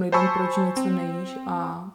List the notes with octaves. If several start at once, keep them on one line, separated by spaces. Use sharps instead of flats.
C5 G#5 A5 B5 C#6 E6
C4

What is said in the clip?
lidem, proč něco nejíš a